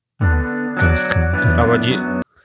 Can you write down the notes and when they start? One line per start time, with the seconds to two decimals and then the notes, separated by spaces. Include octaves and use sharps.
0.21 D3 B3 D4
0.77 F#3 D4 F#4 D5
1.33 F#2 E3 B3 D4
1.89 F#2 F#3 B3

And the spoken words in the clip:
Hm, das klingt dann. aber die,